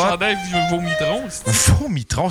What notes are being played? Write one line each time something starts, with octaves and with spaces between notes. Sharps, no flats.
G5
F5
D#5
C5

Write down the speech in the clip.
chandail vomitron. Vomitron.